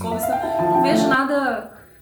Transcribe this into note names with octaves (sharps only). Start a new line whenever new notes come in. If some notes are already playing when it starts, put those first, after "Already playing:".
E5
F5
G5
E4 A5
F3 A5
E4 G5
A3 F5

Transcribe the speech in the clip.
couves estão. Não vejo nada